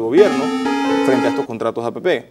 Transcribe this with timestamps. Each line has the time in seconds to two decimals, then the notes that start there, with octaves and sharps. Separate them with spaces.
0.17 B3 G#4
0.26 C4
0.33 B3
0.41 C4 A4
0.65 C#4 G#4 A#4
0.85 C5
0.89 A4 B4
1.13 G#4 A#4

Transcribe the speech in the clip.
gobierno frente a estos contratos APP.